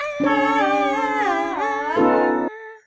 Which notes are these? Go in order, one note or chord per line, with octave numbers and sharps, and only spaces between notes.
C#4 D4 C#5
B3 C#4 D#4 F4 A4 B4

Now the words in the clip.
Ah!